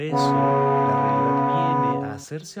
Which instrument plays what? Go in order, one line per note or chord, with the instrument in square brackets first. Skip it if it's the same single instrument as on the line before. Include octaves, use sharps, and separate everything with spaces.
[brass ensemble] C#3 [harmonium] B3